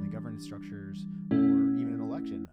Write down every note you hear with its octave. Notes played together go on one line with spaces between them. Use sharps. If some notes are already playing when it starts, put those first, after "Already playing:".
Already playing: E3 G3 D4
B2 A3 C#4 E4